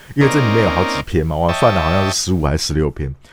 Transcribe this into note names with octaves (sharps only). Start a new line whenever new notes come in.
A#3 C4 C#4 D#4 A#4 D5
C#5 D#5 E5 G5 A5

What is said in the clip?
因为这里面有好几篇嘛，我算的好像是十五还是十六篇。